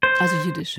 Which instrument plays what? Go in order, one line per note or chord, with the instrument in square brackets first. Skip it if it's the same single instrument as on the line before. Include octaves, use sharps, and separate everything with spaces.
[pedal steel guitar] C5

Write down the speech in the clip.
Also Jiddisch?